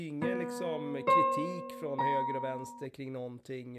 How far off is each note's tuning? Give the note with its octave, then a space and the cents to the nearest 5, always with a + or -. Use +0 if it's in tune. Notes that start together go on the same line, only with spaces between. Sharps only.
B3 -20
C5 +35
A#5 +25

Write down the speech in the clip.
ingen liksom kritik från höger och vänster kring någonting.